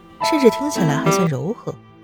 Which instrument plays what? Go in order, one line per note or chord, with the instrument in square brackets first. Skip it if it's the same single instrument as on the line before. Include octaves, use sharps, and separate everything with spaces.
[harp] E5 A5 B5
[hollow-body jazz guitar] A3 C4 E4
[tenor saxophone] G3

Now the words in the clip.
甚至听起来还算柔和，